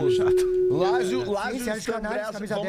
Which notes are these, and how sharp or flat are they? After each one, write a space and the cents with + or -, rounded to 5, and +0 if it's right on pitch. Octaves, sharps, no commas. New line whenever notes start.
F#4 -15